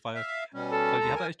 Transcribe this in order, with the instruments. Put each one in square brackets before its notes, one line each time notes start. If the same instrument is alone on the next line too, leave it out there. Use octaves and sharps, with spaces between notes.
[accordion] E5 F5
B2 G3 C#4
[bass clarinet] A4
[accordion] D#2 G#3 A#5
A#4 G#5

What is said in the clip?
weil, weil die hat da echt